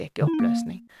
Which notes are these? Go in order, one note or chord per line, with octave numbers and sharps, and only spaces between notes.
D3
E4
D#4
A#3